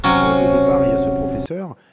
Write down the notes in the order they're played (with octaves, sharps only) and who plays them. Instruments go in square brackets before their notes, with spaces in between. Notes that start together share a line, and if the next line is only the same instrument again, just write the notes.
[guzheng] C3 F#3 C#4